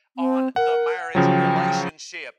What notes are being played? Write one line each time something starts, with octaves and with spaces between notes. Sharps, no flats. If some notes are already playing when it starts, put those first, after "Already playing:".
C4
A#4 F#5
C#3 F3 F#3 G5